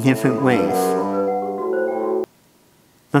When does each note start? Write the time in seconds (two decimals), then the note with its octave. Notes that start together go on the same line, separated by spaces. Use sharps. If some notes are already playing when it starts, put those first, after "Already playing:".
Already playing: A2
0.09 E5
0.24 A4
0.38 G2 B5
0.53 B4
0.68 F#2 F#5
0.83 G4
0.98 G2 B5
1.13 B4
1.27 G2 F#5
1.42 G4
1.58 A2 F#4
1.73 C5
1.88 A2 G5
2.02 F#4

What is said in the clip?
different ways. But